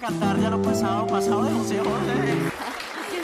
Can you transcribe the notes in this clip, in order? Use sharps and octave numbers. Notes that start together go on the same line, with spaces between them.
E3
G2
G2
G3
A2 E5
A2
F5
G3
G3 F5
A2 G4
A2
A2
G3
C#2
G3
C#3
E3